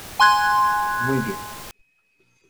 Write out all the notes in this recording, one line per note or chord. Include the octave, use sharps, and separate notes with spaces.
G#5 C6 F#6 G#6